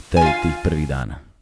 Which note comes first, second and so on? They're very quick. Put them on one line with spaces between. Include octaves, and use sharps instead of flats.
G#5 F4 F5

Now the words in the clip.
taj, tih prvih dana?